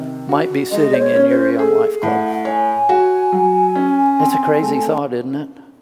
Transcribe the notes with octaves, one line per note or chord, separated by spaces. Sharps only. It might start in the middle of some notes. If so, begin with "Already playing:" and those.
Already playing: C3 D#3
F#4
G#3 D#5
C5
C#5
C#4
C5
G#4 A4
A2 F#5
C#5 G#5
F#4
F#3
C#4
C4
A3